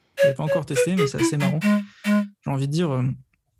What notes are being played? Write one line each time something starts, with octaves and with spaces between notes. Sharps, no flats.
C#5
C#5
B4
G#4
E4
F#3
G#3
G#3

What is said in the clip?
Euh, j'ai pas encore testé, mais c'est assez marrant. J'ai envie de dire, euh,